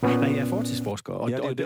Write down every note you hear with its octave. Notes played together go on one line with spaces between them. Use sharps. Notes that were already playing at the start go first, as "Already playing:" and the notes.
A#2 B3 C#4